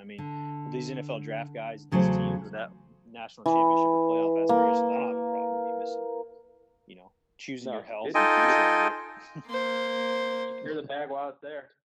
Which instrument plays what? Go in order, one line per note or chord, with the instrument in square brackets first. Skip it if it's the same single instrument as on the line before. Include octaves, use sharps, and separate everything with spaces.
[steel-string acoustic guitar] D3
E2 C#3 F#3 A3 B4 C5
[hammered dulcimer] E3
A#3
[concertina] D#4 F4 A4 D#5 G5 G#5
[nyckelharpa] A#3 C5